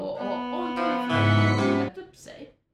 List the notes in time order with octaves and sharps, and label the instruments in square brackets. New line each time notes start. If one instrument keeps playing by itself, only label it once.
[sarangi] B3
[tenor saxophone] F3
[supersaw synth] G#2 B6 C#7 [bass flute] C#3 [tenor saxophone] E3
[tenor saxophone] C3 [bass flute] C#4